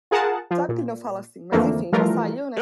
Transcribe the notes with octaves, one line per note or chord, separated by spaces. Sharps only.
F4 G#4 A#4 F#5 A5
F3
A#2
F2 D3 E3 F3 A3 A#3
E3 F3 G3 A3 F4 A#4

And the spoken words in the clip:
Sabe que ele não fala assim, mas enfim, já saiu, né?